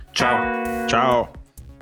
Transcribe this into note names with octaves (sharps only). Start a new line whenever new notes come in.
A#3 F#4 B4